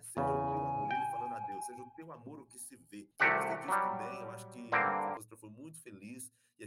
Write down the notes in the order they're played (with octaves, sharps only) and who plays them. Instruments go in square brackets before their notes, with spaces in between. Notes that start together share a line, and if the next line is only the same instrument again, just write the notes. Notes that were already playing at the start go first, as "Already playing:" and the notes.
[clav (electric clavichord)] E2 C#3 [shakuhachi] G#5
[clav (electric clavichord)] G5
C2 C3 A3 F#4 G4 F#5
F#3 G3
G2 D3 A#3 C4